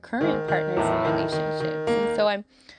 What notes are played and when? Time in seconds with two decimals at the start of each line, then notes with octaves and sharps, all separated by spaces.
0.21 G#2 D#3
0.48 D#3
0.76 E2 A2
1.05 D#3
1.32 D#3
1.60 D#3
1.87 A#3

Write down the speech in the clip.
current partners and relationships. And so I'm